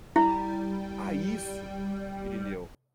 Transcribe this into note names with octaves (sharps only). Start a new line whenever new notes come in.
G3 E4